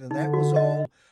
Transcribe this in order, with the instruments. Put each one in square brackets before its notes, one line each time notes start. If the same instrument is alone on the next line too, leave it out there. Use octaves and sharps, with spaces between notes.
[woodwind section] D3 [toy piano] D#4
[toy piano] F#4
D#5